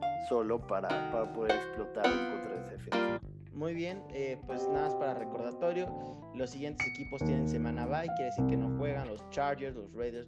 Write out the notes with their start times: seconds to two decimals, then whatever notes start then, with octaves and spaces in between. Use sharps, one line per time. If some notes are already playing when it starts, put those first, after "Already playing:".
0.02 F5
0.90 D#3 F#4
1.49 F#4 C5 F#5
2.04 B3 C4 F4 F#5
2.92 G3 A#3 F4
4.49 B2 C4 G4 D#5
6.80 C#7
7.21 D#2
8.08 F5
8.38 C2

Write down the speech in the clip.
solo para, para, poder explotar en contra de esa defensa. Muy bien, eh, pues nada más para recordatorio, los siguientes equipos tienen semana bye, quiere decir que no juegan los Chargers, los Raiders,